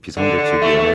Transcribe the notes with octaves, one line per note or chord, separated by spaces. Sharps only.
D3
D3
A3
A3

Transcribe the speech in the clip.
비상대책위원회